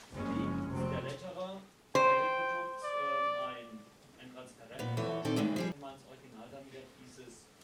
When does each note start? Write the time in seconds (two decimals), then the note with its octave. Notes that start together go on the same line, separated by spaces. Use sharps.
0.12 F#1 F2 C#3 G#3 C#4
0.69 F1 F#2 C3 F#3 C4
1.95 C5 G5
2.83 D5
4.79 A#2 B3
4.97 E2 E3 A4 C#5
5.25 A#2 D#3 C4 A4 D5
5.36 A2 D#3 E3 G#3
5.56 F3 G3 G#4